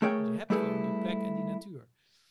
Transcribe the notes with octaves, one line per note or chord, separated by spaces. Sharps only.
A3 G#4 A#4 C#5 G5
G3 A3 E4 G#4 A4 B4